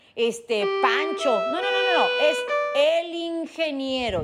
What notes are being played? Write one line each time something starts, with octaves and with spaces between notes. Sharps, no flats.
G4
E5
B4
D5